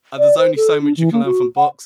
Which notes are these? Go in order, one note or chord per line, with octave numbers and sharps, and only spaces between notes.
D5
C5
A4
D4
E3
A#3
F#4
F#5